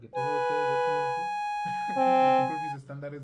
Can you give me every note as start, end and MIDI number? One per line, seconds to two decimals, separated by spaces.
0.15 1.29 71
0.15 2.72 80
1.97 2.45 60